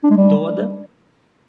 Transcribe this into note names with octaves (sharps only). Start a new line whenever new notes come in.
D4
G#3
G3